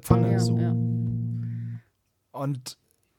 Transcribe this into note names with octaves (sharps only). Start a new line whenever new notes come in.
A#2 E3 F3 A#3